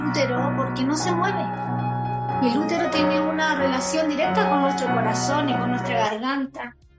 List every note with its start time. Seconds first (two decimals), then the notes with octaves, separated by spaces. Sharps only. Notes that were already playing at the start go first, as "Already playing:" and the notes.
Already playing: B1 B2 B3
0.36 B1 B2 B3
1.00 B1 B2 B3 G#5
1.27 G#5
1.54 G#5
1.64 B1 B2 B3
1.79 G#5
2.05 G#5
2.29 F#2 F#3 C#4 G#5
2.61 D#5
2.77 F#5
2.84 D#5
2.93 F#2 F#3 C#4 C#5
3.57 F#2 F#3 C#4
4.22 F#2 F#3 C#4 F#5
4.44 G#5
4.65 F#5
4.86 B1 B2 B3 F#5
5.08 D#5
5.23 F#5
5.30 D#5
5.50 B1 B2 B3 F#5
5.67 F#5
5.84 C#5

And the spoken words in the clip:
útero porque no se mueve. Y el mm. útero tiene una relación directa con nuestro corazón y con nuestra garganta.